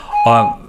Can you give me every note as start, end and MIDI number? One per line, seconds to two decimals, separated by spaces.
0.13 0.47 80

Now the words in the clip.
Og